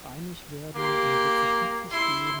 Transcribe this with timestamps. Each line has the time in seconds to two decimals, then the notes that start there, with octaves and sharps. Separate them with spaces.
0.76 A#3 G4 C6
1.91 E4 C6